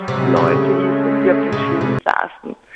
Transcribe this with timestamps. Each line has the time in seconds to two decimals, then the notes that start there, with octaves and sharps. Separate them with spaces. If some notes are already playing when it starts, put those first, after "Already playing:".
Already playing: F#3 G3
0.08 C3 G#3
0.36 C#3 A3
0.65 G#3
0.95 A3
1.52 C#3
1.81 C3